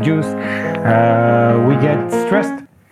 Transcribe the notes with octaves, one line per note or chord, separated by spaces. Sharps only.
G#2
C4
G#2
E3
C4
C4
G#2
G#2
A#2
F3
A#3
C#4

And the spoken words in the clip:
juice. Uh, we get stressed